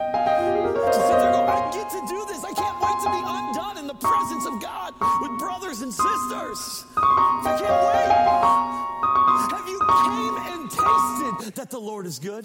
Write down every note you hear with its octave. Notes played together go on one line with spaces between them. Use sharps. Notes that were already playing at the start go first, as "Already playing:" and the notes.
Already playing: D#5 G5
F5 G#5
D#5 G5
F4
G4
G#4
G4 A#4
A#4 C#5
F5
C5 D#5
C#5 F5
C5 D#5
C#5 F5
G#5 C6
G#5 C6
G#5 C6
G#5 C6
A#5 C#6
A#5 C#6
C6 D#6
D#6
C#6
C6
A#5 C#6
D#5 G5
D#5
C#5 F5
D#5 G5
G5
F5 G#5
G#5 C6
A#5 C#6
D#6
C#6
C6 D#6
D#6
A#5 C#6
D#6
A#5 C#6